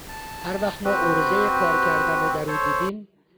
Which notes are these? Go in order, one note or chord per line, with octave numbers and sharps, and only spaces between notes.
A5
C4 F#4 G4 B4
A4 C5 C#5